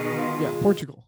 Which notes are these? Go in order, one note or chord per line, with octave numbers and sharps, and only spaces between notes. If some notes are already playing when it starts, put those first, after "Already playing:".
Already playing: B2 D#3 G#3
F4
G#3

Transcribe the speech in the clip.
yeah, Portugal.